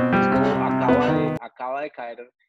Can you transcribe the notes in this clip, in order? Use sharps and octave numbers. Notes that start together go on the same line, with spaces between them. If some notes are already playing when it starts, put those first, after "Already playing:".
Already playing: B2 C4
G3
C3
C3
C3
B3
D#3